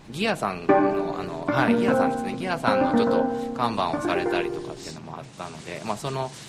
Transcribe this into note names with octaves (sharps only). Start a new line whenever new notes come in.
D4 G4
D4
A#3
C4
C4
D4
A#3
C4
D4
F4
G4
F4 A#4